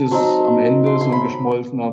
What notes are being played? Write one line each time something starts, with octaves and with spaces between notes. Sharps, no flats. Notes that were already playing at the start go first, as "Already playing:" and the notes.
Already playing: A5
F#3 C4 D#4
C6
C6
B5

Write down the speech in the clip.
es am Ende so ein geschmolzener